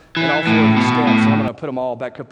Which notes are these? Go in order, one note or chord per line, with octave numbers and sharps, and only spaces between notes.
E3
A2
B2
A2